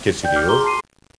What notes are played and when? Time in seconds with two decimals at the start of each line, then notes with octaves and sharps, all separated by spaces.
0.23 D5 G5 G6
0.36 D6 F6
0.49 F#4 G#4 A#5 C6 D6 G7
0.64 A5 C6 C7 D#7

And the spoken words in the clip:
kesiliyor.